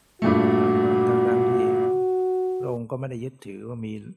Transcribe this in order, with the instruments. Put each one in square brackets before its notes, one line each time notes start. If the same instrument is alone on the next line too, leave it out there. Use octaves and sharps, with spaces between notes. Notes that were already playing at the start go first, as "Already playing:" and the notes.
[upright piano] G2 A#2 A3 [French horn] F#4